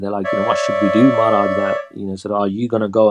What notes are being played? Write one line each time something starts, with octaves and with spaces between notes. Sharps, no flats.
C#5 D5 E5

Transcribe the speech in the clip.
They're like, you know, what should we do, Maharaj? That, you know, said, are you going to go?